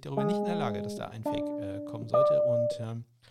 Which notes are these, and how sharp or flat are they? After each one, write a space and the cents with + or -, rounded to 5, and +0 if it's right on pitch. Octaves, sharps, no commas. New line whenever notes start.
G#3 -15
D4 +0
D5 +25